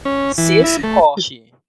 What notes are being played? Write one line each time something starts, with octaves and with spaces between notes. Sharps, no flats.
C#4
E3
E4
A3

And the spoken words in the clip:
se esse corte